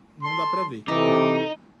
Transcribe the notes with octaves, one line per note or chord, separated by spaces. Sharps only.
A4 A5 C6
C3 E3 A3 D#4 A4 D6